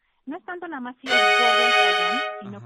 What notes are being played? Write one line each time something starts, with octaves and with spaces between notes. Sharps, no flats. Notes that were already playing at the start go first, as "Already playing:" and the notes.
G#4 D#5 F#5